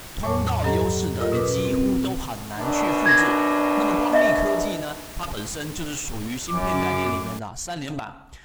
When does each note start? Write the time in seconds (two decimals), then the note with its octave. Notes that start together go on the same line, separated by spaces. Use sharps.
0.23 E2 A2 F#3 C#5 A5 D6
0.64 G2 F#3 G4 A4 D#5 A#5
1.19 F4 A4 A#4 D#5
1.32 B2 C#4 A#4 B4 D6
1.65 C4
2.57 F#2 B2 D4
3.06 G#6 A#6
4.13 D#5 E5
6.50 F#2 D6